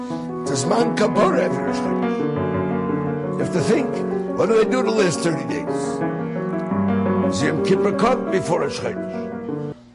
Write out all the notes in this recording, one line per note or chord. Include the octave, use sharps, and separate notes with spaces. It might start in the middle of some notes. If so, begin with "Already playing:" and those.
Already playing: B3
E3
F#4
C#3
B3
E3
B3
F#3
E4
C#3
B3
F#3
A#3
D3
F#2
F#2
A#3
D3
A#3
F#3
E4
C#3
A#3
F#3
G4
C#4
A#4
G3
G4
C#4
A#3
E3
D4
C#3
A#3
E3
A#3
F#3
E4
G2
A#3
F#3
C#4
A#3
G3
G3
C#4
A#3
E4
A#3
B4
F#3
E4
A#3
A#3
D3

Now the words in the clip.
It's a Zman Kapore every Rosh Chodesh. You have to think, what do I do the last 30 days? Ziyam Kippur Katan before Rosh Chodesh.